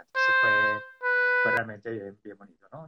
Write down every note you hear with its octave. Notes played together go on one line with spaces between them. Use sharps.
C5
B4